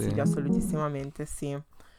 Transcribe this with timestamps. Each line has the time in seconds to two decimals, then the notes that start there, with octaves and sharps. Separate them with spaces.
0.24 E3 G#3
0.49 F#3 A#3